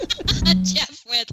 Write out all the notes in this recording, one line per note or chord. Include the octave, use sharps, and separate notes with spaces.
A2
B2
A#2
F#3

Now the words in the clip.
Jeff wins.